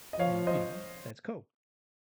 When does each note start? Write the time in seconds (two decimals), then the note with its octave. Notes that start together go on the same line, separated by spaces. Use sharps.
0.13 D#5
0.19 F3 C#5 F5
0.47 C5 D#5